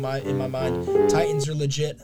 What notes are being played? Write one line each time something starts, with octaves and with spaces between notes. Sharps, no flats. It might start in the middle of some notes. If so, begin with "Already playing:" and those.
Already playing: G#4
G2
F2
G4
G2 G#4